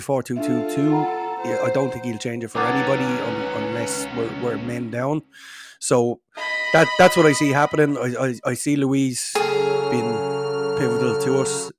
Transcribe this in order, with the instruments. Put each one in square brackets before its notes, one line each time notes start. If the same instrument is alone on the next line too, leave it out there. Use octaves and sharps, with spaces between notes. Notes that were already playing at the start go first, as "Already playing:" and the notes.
[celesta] D4 E5 [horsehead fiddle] F4 A4
[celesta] F#5 A#5 B5
[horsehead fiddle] C5
[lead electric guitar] C#2 C#4 [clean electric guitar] D#3 F#3 A4 [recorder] B4 [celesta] F#5 D6
[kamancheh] D#5 B5
[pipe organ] C#3 F#3 F6 [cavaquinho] G#4 [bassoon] A4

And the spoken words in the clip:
four two two two. I don't think he'll change it for anybody un, unless we're we're men down. So that that's what I see happening. I I, I see Luiz being pivotal to us.